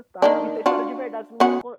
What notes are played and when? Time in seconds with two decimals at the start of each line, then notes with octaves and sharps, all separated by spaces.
0.22 D#3 A#3 D4
0.66 D4 F4 F#4
1.40 B3 C#4 F#4